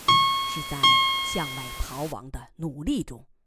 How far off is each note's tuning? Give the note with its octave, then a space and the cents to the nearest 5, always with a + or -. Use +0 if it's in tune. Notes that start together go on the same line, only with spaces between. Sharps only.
C#6 -25
C#6 -45